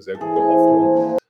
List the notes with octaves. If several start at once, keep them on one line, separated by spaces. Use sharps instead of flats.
A4
E3 G#4
A3 C4 E4
E3
A3 C4 E4
A#2
F3 A#3 D4